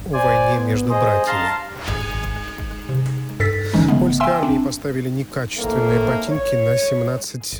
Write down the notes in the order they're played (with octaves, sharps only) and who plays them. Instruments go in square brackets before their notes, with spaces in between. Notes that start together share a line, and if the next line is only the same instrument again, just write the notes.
[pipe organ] C5 D5 G#5
B3
G#4 C5 D#5
F5 A5 A#5 C6
[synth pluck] C3
G2 A4 A6 B6
D3 E3 G#3 C#4 D#4
C#3 G#3 A3 B3
E5 G5 G#5 C6 E6
C4 D4
[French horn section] F2 A2 A3 A#3
C#5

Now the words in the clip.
о войне между братьями. Польской армии поставили некачественные ботинки на 17